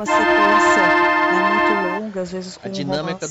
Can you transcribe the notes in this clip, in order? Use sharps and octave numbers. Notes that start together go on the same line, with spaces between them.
D#4 F4 A5 C6